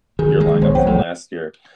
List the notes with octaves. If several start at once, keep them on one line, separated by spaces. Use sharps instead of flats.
D#3 G#4
D#3 G#3
A#1 B3 C5 C#5
F2 F#5 G5
A2 F#3 G#3 A3